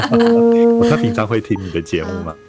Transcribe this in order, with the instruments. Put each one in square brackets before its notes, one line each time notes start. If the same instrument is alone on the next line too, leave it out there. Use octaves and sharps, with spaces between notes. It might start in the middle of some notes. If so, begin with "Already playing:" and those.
[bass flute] A#3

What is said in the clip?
我他平常会听你的节目吗？